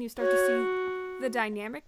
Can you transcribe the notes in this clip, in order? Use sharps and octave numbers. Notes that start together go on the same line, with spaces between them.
F#4 C#5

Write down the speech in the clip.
you start to see the dynamic